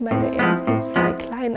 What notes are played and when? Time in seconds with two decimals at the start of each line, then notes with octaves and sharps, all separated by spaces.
0.11 A2 C4 E4
0.39 F3 G#3 B3
0.67 A2 C4 E4
0.96 F3 G#3 B3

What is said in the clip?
meine ersten zwei kleinen